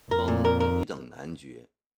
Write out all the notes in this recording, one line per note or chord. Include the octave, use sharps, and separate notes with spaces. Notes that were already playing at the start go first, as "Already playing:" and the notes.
F2 A#4
A#2
A#4
A#4